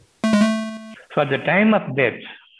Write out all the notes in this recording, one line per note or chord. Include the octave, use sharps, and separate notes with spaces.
A3
G#3
A3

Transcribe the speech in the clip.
So at the time of death,